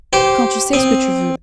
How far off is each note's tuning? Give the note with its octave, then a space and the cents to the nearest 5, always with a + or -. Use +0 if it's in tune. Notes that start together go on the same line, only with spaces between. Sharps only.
G4 -15 C5 +0
C4 +5 D#6 +0